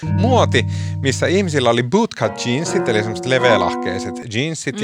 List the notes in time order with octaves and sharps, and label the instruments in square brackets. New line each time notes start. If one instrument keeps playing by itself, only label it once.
[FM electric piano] G2 D#3
[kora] A#3 C#4
F3 F#3
B3 F4